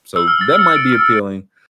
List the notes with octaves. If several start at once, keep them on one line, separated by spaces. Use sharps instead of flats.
E6
F6
A6
C#7
D7
E6